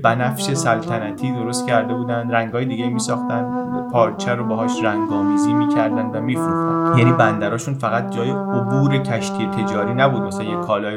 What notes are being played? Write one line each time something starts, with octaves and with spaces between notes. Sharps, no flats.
F3
A3
G3
E3
E3
F3
D4
B3
C4
B3
A3
B3
F3
A3
G3
A3
B3
E4
E4
D4
B3
D3
E3
G3
G3
F3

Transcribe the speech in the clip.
بنفش سلطنتی درست کرده بودن رنگای دیگه میساختن. پارچه رو باهاش رنگامیزی می‌کردن و میفروختن. یعنی بندراشون فقط جای عبور کشتی تجاری نبود. مثلا یه کالایی